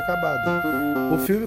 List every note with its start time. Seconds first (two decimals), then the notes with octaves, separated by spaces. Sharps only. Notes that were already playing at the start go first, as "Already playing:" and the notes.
Already playing: F5
0.46 F3
0.63 D#3
0.72 C3
0.80 D3
0.95 C3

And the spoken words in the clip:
acabado. O filme